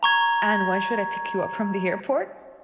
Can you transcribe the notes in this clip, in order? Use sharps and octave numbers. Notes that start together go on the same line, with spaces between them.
A#5 C#6 G#6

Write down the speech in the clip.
And when should I pick you up from the airport?